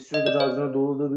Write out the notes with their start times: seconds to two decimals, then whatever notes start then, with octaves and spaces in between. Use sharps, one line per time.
0.14 D#5
0.26 D5
0.40 C5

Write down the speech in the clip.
süredir ağzına doğruladığı